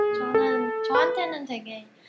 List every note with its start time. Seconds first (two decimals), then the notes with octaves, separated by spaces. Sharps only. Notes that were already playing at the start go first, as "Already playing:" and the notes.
Already playing: G#4
0.34 A4
0.95 B4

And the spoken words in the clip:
음. 저는 저한테는 되게